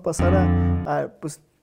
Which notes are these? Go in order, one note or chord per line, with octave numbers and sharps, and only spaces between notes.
F2 D3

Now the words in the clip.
Pasar a, pues